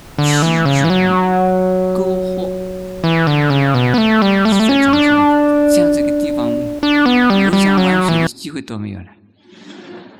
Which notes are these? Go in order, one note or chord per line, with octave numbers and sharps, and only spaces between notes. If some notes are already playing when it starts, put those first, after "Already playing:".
D3
E3
C#3
E3
F#3
E3
D3
C#3
B2
B3
A3
G3
A3
G3
A3
C#4
D4
D4
B3
G3
G3
F#3
E3